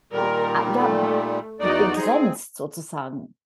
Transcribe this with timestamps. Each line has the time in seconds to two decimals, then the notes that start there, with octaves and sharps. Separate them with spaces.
0.12 A#2 D#3 G3 A#4
0.78 A3
1.60 E2 D#4 F#4 D5
1.99 C4 G#4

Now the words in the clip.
äh, ja, begrenzt sozusagen.